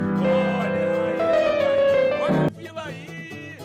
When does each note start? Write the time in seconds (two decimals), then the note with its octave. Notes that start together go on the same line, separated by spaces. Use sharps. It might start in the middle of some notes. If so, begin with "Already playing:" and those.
Already playing: G2 E3 G3 B3 E4
0.24 C5
1.20 E5
1.33 D#5
1.46 D5
1.60 C#5
1.78 C#5
1.94 C5
2.11 D5
2.28 D#3 F#3 A3 C4